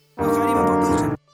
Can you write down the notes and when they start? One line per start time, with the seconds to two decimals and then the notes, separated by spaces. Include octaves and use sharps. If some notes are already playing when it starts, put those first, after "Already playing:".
0.19 G2 D#3 G3 A#3
0.54 F2 D3 F#3
0.89 B1 A2 E3 A3